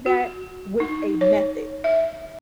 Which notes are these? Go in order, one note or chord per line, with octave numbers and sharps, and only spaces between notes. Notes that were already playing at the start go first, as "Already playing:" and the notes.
F#4
D#4
C#5
E5